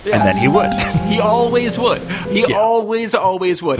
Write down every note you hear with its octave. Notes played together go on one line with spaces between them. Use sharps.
G2 G#5
G5
G2
F5
G2
F3
G#3
C3
D5
C3 C5
F3
G#3 B4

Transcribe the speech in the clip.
And then he would. He always would. He Yeah. always, always would.